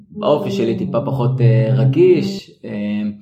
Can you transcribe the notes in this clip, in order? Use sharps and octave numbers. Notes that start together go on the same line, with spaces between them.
G#3
G3
F#3
C#3
C3
B2
C3
C#3
G3